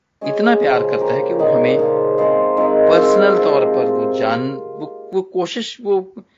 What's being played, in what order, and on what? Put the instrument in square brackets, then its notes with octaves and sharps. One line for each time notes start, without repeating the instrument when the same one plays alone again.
[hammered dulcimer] G#3 C#4 G#4
C#3 F3 G#3
A#3 C#4 G4 A#4
A#2 G#3 D#4
C#3 F3 A#3 F4
G#3 C4 F4 C5
D#3 G#3 C4 F4
G#3 C4 F4
C3 F3 C4 F4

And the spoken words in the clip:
इतना प्यार करता है कि वो हमें पर्सनल तौर पर वो जान, वो वो कोशिश, वो